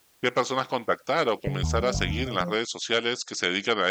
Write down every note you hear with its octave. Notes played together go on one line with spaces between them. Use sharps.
C#3
D#2
G3
G1
D#2
B2
F3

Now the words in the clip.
¿Qué personas contactar o comenzar a seguir en las redes sociales que se dedican a